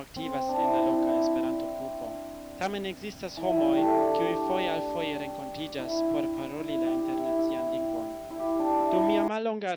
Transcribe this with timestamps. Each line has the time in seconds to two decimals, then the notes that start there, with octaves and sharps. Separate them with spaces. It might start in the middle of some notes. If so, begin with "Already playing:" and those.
0.16 C4
0.49 D4
0.57 E4
0.97 E4
3.37 E3
3.57 G3
3.77 A3
3.98 D4
4.18 G4
5.78 E4
6.58 E4
6.85 G4
7.12 E4
7.39 E4
8.30 E4
8.39 G4
8.59 D4
8.80 E4
8.99 G4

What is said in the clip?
activas en la loca Esperanto-grupo. Tamen existas homoi, qui foje al foje rencontigas por paroli la internazian lingvon. Dum mia malonga